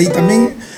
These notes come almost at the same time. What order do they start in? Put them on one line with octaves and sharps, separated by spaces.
D5 B4 D#5 G4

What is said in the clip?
Y también